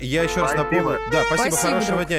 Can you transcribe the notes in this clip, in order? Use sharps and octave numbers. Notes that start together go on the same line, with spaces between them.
B3 F4 A4
A4
A#4
B3 G4 A#4 F5 G#5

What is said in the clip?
Я еще раз Спасибо. напомню. Да, спасибо, Спасибо, хорошего друг. дня.